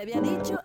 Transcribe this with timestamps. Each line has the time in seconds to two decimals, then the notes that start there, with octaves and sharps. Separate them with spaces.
0.14 G#2 G3 B3 D4